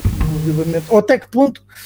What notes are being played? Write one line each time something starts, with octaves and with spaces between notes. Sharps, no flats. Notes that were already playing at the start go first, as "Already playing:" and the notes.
G#2
F#2
D#3